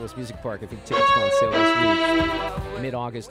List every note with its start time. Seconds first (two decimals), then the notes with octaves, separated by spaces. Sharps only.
0.93 C#5
1.52 E4